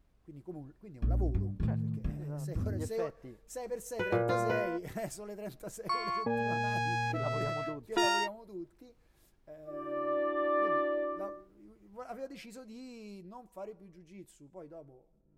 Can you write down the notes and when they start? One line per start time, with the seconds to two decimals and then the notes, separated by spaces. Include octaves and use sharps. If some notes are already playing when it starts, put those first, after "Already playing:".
1.02 A#1
1.34 G2
1.60 A2 D#3
2.04 D3 D#4
2.55 E2 G#2
3.99 B4
4.12 A#2
4.29 F4
4.50 B4
5.89 F4 C#6
6.26 A#2 G#5
7.14 E5
7.97 F4 A#5
9.66 D4 E4 F#4 D5